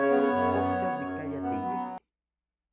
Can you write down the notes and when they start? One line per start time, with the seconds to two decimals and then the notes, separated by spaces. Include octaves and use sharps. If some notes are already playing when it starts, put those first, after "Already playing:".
Already playing: C#3 C#5
0.11 B3
0.33 F#2
0.54 B3
0.76 F#2
0.99 F#2
1.20 F#2
1.43 B3
1.65 F#3